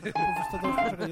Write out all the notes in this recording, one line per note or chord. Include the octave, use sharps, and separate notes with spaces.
G#5
A5
C4
F5